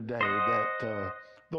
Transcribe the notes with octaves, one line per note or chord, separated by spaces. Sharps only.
C5 D#5 F#5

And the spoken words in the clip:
day that uh, the